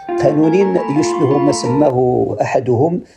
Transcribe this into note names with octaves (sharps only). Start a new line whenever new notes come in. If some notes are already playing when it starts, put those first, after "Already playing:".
Already playing: G5
F4
A3
A#4 G#5
A3 A#5
A3 B5
F4
C6
F4 C#6
F4 B5
A3 A#5
A#4 A5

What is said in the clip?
قانون يشبه ما سماه أحدهم